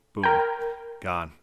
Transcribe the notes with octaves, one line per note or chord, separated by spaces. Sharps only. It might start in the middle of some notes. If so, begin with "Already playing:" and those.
A#4 G5